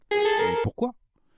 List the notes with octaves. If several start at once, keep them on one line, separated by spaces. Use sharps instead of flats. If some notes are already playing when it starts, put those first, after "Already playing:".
G#4
A4
A#4